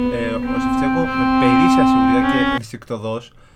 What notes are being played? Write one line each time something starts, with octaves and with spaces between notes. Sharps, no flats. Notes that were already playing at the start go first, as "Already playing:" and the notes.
Already playing: B3
C4
C4
C#4